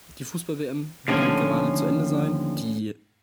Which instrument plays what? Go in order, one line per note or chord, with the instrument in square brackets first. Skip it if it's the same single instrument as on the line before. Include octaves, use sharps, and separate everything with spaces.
[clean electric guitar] D#2 D3 F3 [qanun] A3 C#4 G#5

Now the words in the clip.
die Fußball-WM wird dann gerade zu Ende sein. Die